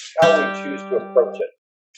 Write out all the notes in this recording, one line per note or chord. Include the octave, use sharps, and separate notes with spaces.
G3 G4